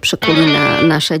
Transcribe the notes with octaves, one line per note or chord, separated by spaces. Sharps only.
A3
D#4
C#4
D#4
D4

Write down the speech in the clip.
przykuli na nasze